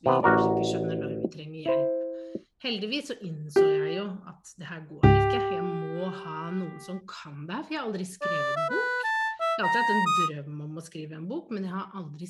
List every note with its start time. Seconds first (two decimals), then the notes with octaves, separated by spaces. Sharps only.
0.06 C3 B3
0.23 A1 F#4 A#4 D5
1.66 E4 C5
3.56 G4
5.03 C#2 G#2 G4
8.21 D5
8.56 E5
8.69 B4
9.04 A5
9.40 E5
9.63 A#5
10.06 D#6